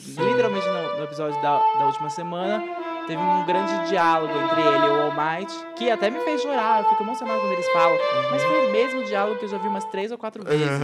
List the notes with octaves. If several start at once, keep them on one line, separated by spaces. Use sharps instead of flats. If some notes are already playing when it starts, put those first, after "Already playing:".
B4
D5
A4
F4
E4
D4
E4
E4
E4
E4
F4
B4
A4
C5
C5
D5
C5
C5
B4
A4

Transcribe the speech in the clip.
Sim. Literalmente no, no episódio da, da última semana, Teve um grande diálogo entre ele e o All Might, que até me fez chorar. Eu fico emocionado quando eles falam. Mas foi o mesmo diálogo que eu já vi umas três ou quatro vezes.